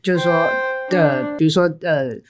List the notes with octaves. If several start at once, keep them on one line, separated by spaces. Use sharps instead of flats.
C5 G5
D4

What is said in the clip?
就是说。呃，比如说呃，